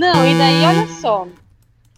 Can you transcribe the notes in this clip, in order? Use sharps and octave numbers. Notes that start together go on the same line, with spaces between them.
E3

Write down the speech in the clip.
Não, e daí, olha só.